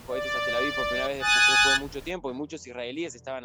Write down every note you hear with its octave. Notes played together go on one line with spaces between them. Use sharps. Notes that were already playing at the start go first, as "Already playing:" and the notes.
D5
G#5 D#6 F#6 A6